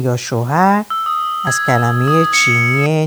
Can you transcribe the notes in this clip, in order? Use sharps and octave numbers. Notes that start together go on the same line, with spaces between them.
E6
D#6
G#6
D#6
C#7